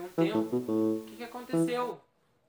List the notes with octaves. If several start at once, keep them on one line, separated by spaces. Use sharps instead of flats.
E3
A2
B2
A2
E3